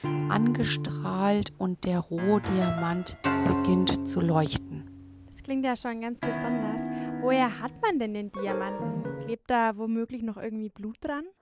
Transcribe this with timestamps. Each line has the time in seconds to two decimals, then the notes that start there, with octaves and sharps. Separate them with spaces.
0.04 D3 F4 G5
2.18 A#2
2.44 A1
2.61 E5
2.78 F5
3.24 F#2 C#3 C5 F#5 A5
6.23 D#3 B3 C#4 E4
8.34 B4 C5 C#6
8.46 D#4 G4 A4 A#4 C5 C#5
8.63 D5 A#5
8.80 D#3 E3 A#3
9.04 C#3 B4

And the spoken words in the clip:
angestrahlt und der Rohdiamant beginnt zu leuchten. Das klingt ja schon ganz besonders. Woher hat man denn den Diamanten? Klebt da womöglich noch irgendwie Blut dran?